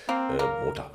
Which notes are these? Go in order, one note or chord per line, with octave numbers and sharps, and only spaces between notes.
A#3 C4
A#3 A#4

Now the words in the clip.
Äh, Montag